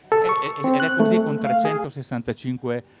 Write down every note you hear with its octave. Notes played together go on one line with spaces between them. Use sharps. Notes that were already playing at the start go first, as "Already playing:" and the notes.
A4
C#6
C4
F#6
A3
F5
G#4